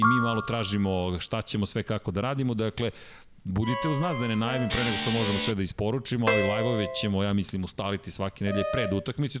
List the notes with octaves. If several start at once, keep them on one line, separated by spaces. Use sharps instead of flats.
C#6 D6 F6
C#5 B5
C6
A#3 E5
D2 A#4 G5
B4
C5 E5
D5 D#5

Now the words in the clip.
i mi malo tražimo šta ćemo sve kako da radimo, dakle, Budite uz nas da ne najavim pre nego što možemo sve da isporučimo, ali live-ove ćemo, ja mislim, ustaliti svake nedelje pred utakmice,